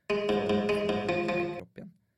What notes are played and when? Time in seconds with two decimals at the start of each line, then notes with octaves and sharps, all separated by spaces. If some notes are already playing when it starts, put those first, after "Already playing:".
0.10 G#3
0.29 G#2
0.50 G#2
0.69 G#3
0.89 G#2
1.09 F3
1.29 F3